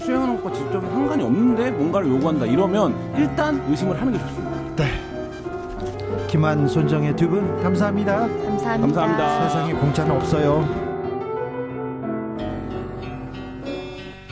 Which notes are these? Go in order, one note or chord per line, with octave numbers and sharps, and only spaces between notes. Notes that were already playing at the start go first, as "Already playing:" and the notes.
E4
F4
F#4
G4
A#2 G#4
F#4
A#2 G4
B4
A#2
A4
A#2
G#4
G#3
F3
F3 E4
A#2
C#2
F#3
C#2 D#4
C#2
F4
C#2 E4
F#3
B2 D#4
F#3 F4
G2 F#4
G#4
A4
G2 A#4
G#4
A3 G4
F#4
A3 F4
F#4
E3 G4
G#4
G2 A4
G#4
E3 G#4
G4
E3
G#4
C#3 G4
C#3
G3
G3
E2 F4
G4
F#4
E3 G4
G#4
E3 F#4
F4
G3
F#4
B2 G4
A4
C2 B4
B4
C2 A4
A3 E4
C2 D#4
B2
C2
C2
C#4
F#3 D4